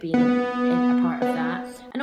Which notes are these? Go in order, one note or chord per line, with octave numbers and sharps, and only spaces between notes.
B3
B3